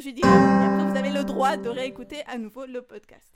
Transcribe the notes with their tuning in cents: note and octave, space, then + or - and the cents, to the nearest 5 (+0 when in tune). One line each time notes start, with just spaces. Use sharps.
G3 +0 C4 +35 C5 -30